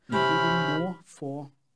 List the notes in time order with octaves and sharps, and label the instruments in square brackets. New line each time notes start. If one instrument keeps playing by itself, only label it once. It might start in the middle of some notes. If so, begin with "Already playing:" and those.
[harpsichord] C3 [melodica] C#4 E4 C5 [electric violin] B5 F6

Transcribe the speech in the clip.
Mm. Men vi må få